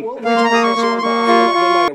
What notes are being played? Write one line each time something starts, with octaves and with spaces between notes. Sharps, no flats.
A#3 F5
C6
A#5
A#3 D#6
C#6
A#3
C6
C6
A#3 C#6
F4
F4